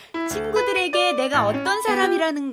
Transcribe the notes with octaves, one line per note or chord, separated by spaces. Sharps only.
E4
D2
B4
D#7
D5
A1
C#4
B5
B3
G4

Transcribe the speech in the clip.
친구들에게 내가 어떤 사람이라는